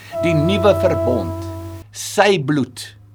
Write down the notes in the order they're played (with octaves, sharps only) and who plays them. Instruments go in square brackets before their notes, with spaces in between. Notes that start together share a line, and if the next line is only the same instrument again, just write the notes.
[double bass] F#2 E4 [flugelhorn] E5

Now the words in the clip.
die nuwe verbond. Sy bloed